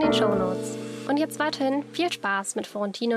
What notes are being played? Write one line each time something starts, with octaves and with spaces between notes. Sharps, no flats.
B2 A3 D4 A#4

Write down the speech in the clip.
den Show Notes. Und jetzt weiterhin viel Spaß mit Florentine